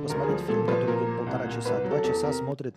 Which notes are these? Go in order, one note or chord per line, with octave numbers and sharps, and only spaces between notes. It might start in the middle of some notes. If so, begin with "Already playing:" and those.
Already playing: D3
D2 A#4
G#4
F3
A#2 A4
F3 B4
A#2 A#4
A#3
C2
A#2
C2 B4
F#3
A4
E2 A4
C3 A#4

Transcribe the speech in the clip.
посмотреть фильм, который идет полтора часа, два часа смотрит